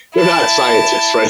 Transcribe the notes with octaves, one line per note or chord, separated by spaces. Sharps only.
E4 A5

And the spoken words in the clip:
they're not scientists, right?